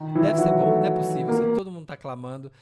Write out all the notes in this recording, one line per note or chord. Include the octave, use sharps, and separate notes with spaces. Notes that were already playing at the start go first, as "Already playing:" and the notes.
Already playing: D#3 D#4
E3 E4
F#3 F#4
A3 A4
A#3 A#4